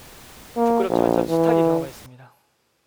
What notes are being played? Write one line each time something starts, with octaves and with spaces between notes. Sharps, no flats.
A#3
A#1
E3